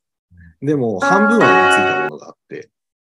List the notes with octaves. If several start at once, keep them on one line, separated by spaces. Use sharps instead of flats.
C#4
C#4 F#4 D#5